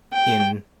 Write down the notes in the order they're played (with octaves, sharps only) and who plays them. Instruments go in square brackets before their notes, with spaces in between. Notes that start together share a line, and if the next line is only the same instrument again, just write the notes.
[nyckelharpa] G5